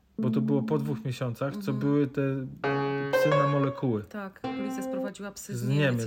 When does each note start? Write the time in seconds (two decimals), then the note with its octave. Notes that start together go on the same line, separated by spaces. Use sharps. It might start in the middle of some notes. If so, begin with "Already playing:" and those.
0.19 A3
2.64 C#3
3.13 C5
3.32 C#5
4.44 C4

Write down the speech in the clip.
bo to było po dwóch miesiącach, co Mhm. były te psy na molekuły. Tak, policja sprowadziła psy z, Z Niemiec, Niemiec.